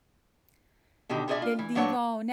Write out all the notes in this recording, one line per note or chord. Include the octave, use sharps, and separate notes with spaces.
B2 D3 D#3 G4
B2 F4 G#4 C5 D5 E5
F4
E3
A#2 F#3 B3 D4 C#5 F#5